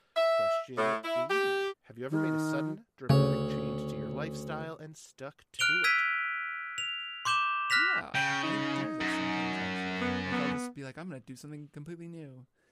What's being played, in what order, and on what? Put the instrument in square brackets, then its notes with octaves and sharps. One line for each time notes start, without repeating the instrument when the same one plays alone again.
[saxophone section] E5
A2
E4
G4
[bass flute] D#3
[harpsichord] D2 C#5 [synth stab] C#3
[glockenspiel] F6 F#6 D7 F7 G7
E6 G#6 B6 D#7
F7
C6 D6 G6 E7 G7
F6 F#6 A#6 B6 F7
[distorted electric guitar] C#3 [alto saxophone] G5
[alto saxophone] D#4
[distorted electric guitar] F#2
[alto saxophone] B3
B3